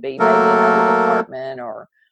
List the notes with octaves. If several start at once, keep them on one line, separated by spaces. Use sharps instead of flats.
F#3 A3 A#3 A4 A#4